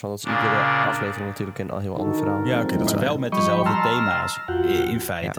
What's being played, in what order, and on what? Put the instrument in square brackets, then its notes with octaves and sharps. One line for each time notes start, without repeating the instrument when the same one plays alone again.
[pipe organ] A#2 C#3 D4
[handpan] D3 D#3 D#4 F#4 A4
A#4
F3 G#3 C4
G3 A3 D#4 E4
[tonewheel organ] F3 G3 D#5 G5 B5 C#6
A5 A#5 C6 E6 F6
F2 F4 F#4 F#5 G5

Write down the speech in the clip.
Want dat is iedere aflevering natuurlijk een al heel ander verhaal. Ja, oké, dat is maar waar. wel met dezelfde thema's in feite.